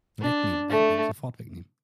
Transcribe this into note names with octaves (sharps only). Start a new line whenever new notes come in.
D4
A3